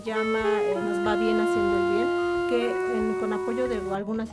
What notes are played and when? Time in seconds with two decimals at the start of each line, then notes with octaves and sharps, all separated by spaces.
0.13 A4
0.44 G#4
0.75 F4
2.61 F#4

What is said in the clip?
llama eh, Nos va bien haciendo el bien, que con apoyo de algunas